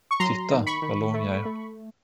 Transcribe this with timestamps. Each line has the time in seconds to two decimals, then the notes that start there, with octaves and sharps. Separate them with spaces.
0.11 C#6
0.20 F#3 A#5 C6
0.51 D#3
0.66 B5 C#6
0.82 D#3
1.14 A3
1.45 A3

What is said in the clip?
Titta vad lång jag är.